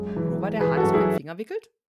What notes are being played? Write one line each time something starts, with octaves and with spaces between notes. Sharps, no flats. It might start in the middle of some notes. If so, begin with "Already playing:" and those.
Already playing: F#2 G#3
E3
G#3
E3 G#4 B4
F#4 A4
F#2
E4 G#4